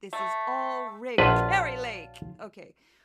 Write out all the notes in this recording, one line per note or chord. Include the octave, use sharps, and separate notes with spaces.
A3
A#1 F#3 D4 F4 B4